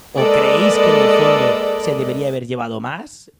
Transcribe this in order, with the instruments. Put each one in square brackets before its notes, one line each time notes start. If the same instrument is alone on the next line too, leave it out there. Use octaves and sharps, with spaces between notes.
[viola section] G#3 A#3 A4 B4 D5 D#5